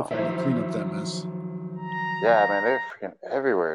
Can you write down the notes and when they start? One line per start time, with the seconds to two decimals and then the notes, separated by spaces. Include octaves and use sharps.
0.11 D#3 F3 F#3 E4 C5 E5
1.77 A#5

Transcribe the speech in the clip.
if I had to clean up that mess. Yeah, man, they're freaking everywhere.